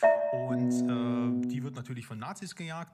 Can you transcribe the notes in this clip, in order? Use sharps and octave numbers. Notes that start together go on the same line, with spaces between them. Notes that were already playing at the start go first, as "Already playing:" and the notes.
D5 E5 A#5
B2